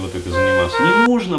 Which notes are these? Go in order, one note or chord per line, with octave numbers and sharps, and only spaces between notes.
C5
A#4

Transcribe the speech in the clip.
вот этой заниматься. Не нужно